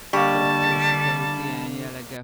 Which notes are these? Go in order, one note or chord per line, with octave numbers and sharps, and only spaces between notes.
D3 G3 A#3 D#5 A5 C#6